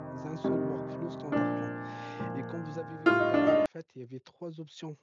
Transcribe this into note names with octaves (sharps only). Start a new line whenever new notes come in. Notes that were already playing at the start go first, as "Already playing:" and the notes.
Already playing: F2 C3 D#3
F2 C3 D#3 G3
A#2 F3 D4
A#2 F3
A2 G3 F4
D#4
D4
D#4